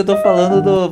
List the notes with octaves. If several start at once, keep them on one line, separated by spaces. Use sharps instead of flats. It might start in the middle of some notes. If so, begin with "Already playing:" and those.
D#5
E5
F5
G2 D#3 F#5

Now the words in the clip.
eu tô falando do